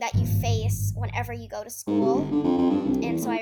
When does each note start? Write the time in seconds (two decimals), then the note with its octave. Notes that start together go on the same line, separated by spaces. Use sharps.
0.14 G#1 G2 A#2 F3
1.87 G#2
2.01 C3
2.14 G1
2.31 D3
2.44 F2
2.58 F2
2.70 G2
2.85 C2
3.02 E2
3.22 A2